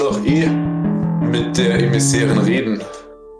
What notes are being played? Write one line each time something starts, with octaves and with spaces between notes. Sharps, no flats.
G#3
E3
D4
E3
G#3
E3
D4
E3
F#3
C#3
C#4
C#3
F#3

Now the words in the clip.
doch eh mit der Emissärin reden.